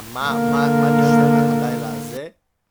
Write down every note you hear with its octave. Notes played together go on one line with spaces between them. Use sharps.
D3 A#3